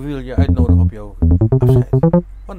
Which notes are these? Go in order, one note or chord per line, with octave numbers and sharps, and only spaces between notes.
F2
F2
E2
F2
E2
F2
A2
C3
B2
C3
B2
C3
E3
F3